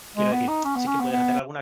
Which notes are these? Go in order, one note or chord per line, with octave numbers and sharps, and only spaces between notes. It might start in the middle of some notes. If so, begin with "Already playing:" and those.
G#3
B3
D#4
C#4
B3
C#4
B3
B3